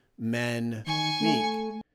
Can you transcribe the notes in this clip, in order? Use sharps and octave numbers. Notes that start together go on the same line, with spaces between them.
D#3 G#5 C#6
A3